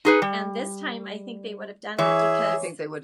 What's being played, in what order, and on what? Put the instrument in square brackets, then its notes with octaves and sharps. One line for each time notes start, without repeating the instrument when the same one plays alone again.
[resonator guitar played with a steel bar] D#4 G#4 B4
G3
[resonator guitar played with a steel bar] E3 C#5 [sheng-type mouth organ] G#4 E5